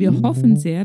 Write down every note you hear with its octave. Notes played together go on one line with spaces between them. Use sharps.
C3
B2
C3
D3